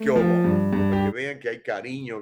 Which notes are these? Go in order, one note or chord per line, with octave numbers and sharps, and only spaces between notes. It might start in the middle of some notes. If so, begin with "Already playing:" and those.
Already playing: A3
F3
G2
G2
G4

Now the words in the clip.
¿Qué hubo? Para que vean que hay cariño.